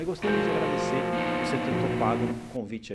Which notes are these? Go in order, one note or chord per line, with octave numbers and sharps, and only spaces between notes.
F3 G#3 A3 F#4 A#4 G6
A#3 B3 D#4
A#1 B2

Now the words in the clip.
E gostaria de agradecer por você ter topado o convite